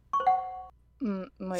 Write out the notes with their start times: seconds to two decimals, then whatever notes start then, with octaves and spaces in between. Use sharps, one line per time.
0.13 C#6
0.20 C5
0.27 F#5